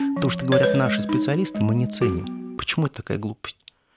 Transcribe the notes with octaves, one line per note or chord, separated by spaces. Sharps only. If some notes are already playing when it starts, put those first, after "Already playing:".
Already playing: C#4
F3
F3
C#5
G#3 B4
G#3
D#4
D#4
G#3
G#3
F#3 F#4
B3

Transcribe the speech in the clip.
То, что говорят наши специалисты, мы не ценим. Почему это такая глупость?